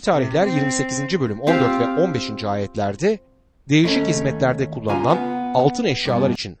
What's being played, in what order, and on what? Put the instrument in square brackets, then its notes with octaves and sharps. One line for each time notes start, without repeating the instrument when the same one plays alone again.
[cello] C3
C4
[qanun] C4 F4 G4 F5
[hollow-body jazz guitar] D#2 A3 C#4
D2 C#3 F4 G#5 A#5
B3
G2 B2